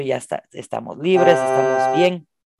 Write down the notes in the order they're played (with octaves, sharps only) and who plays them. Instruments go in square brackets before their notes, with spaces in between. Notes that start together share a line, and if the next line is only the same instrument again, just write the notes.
[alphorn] C3 [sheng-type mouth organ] G4 G5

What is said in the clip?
y ya estamos libres, estamos bien.